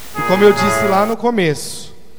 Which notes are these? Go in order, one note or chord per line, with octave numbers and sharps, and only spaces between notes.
A#2 G#4
A2 G#4